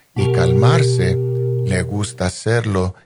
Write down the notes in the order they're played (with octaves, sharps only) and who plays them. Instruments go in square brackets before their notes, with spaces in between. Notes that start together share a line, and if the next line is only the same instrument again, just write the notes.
[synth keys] B2 G4 A#4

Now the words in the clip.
y calmarse, le gusta hacerlo